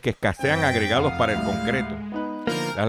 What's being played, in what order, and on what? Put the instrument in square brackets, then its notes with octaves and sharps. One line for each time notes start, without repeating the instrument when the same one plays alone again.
[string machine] F#2 A6 [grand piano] C4 [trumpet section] G5
[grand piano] F1 F#5 [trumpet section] F5 [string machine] D#6
[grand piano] D2 A2 G3 [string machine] G#3
[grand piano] B3 D#4 B4
[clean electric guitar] D3 F3 A#3 [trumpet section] A#4 [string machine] G#5 F6 G6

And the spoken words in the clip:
que escasean agregados para el concreto. Las